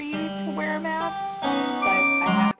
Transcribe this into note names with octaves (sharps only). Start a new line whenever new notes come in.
G3
G4
B3 C#4 D#4
D6
F#3 G#3 A#5 C6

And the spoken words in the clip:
you to wear a mask. But I have